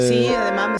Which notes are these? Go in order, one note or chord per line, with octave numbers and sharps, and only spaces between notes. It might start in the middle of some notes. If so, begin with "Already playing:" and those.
A#3 C#4 F4 C5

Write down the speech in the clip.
Sí, además me